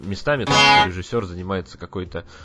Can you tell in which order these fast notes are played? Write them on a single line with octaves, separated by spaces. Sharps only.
C#3 B3 G#3